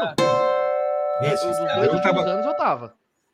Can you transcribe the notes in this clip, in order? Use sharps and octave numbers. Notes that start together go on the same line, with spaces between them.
C5 D5 F#5 E6